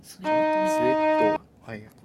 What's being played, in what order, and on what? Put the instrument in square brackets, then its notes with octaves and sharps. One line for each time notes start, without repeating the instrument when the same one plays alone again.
[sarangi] D#4